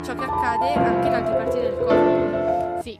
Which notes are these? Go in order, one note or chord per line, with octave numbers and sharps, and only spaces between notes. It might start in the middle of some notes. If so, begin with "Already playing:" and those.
Already playing: E2 D3 F3
D6
A5
B5
A5
F5
C2 C3 F3 C4 F5
E5
E5
C5
B4
C5
B4
C3 F3 A3 D4 A4 C5
C5
E5
F5